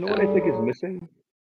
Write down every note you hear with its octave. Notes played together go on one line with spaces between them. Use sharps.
G4
G3 G#4
A4
F#3 G#4
G#4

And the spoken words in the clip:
You know that. what I think is missing?